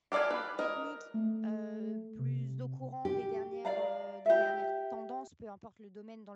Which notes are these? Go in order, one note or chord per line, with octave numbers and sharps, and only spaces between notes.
G4 A4 D5 F5 G#5
B4
A#4 D#5
A3
C3
G4
D5 F5 A#5
G4 E5